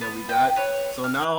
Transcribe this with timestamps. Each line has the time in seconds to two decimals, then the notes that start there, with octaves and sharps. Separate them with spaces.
0.01 B3
0.29 B4 G5
0.56 B4 C#5
1.04 F6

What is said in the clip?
that we got. So now